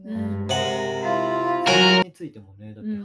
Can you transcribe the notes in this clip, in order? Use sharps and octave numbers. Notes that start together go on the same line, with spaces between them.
G2
C3 G#3 A#4 F#5
E4 F4
F#3 F#4 A#4 G#5